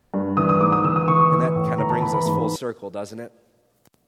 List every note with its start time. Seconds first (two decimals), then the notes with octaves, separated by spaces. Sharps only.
0.14 G2
0.37 E3 D#6
0.49 D#6
0.60 G#2 D6
0.72 D#6
0.84 E3 E6
0.96 D#6
1.08 E3 C#6
1.20 C#6
1.32 E3
1.55 A2
1.78 E3 A#5
1.90 A5
2.02 E3 B5
2.14 B5
2.26 G#2